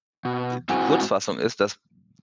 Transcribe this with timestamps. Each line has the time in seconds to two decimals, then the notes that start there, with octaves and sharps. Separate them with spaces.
0.25 B2
0.69 G#2 C4 E4 F#4 F#5 G#5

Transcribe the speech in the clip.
die Kurzfassung ist, dass